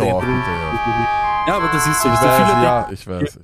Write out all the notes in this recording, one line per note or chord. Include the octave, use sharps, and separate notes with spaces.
C#4 E4 G4 A5
D#5 G#5 C#6
C6
E4 F#4 A4
F#4 E5 G#5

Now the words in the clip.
Andrews. bitte. Ja, aber das ist so. Ich weiß, viele ja, ich weiß.